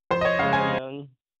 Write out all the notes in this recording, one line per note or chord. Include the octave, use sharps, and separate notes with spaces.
F2 C5
D#5
C#5
C#3 G#3 F5
G#5